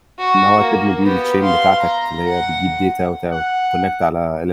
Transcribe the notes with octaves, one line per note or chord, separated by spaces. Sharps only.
F#4
A#3
B3 G4
F5 C6
A#5
F#5
F#5